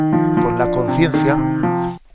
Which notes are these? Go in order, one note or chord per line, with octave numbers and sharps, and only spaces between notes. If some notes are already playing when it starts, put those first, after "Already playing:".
Already playing: D#3
F3
F3
D4
C3
D#3
C3
F3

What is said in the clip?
con la conciencia